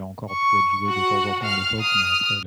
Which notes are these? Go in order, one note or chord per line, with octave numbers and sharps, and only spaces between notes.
C#6
F#4 F#5
F5 F6
D#6 F6